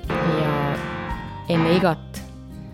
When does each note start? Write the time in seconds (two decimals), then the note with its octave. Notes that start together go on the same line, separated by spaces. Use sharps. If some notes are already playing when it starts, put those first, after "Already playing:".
0.09 D#2 D3 F3 A3 D#6
1.09 A#5
1.54 E2 A2 E3 D7